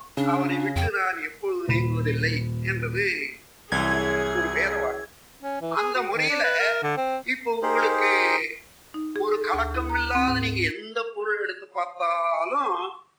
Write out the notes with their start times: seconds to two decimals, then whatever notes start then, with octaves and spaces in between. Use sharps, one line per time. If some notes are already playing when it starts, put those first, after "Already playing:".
0.17 C#3 D4
0.76 F2 G5
1.68 D#1 B5 E7
3.72 C2 F#2 E3 G#4 G#6
5.42 C#4
5.61 E3
5.76 G#4
5.95 F#4
6.15 D#3
6.29 D4
6.43 B4
6.59 A#4
6.82 D3
6.97 C4
7.62 D#4 G4 G#4 A#4 C5
8.94 D#4
9.16 G#4
9.34 A4
9.53 D2
9.74 E4
9.90 A#5
10.15 C4
10.28 G#2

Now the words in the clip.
அவனை விட்டு நான் எப்பொழுது நீங்குவதில்லை என்றது ஒரு வேத வாக்கு. அந்த முறையில இப்ப உங்களுக்கு ஒரு கலக்கம் இல்லாத நீங்க எந்த பொருள் எடுத்து பார்த்தாலும்